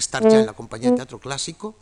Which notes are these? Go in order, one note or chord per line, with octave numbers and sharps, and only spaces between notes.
A3
B3